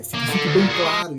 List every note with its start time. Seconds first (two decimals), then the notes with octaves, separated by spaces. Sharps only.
0.14 A#3
0.29 D3
0.46 D2
0.58 A#2
0.69 F#4 G#4
0.83 G#3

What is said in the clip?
que fique bem claro